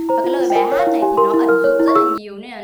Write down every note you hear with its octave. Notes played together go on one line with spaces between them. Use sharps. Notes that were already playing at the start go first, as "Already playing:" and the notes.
Already playing: E4
C5 A#5
F4
F4
G5
A#4 G#5
C#5
F5
E4
G4 G#5
A#4 C6
E4
A#4 F6
C#5
E4
C#6
G#4 E6